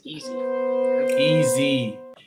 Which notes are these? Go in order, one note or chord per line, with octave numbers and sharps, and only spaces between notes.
B3 C5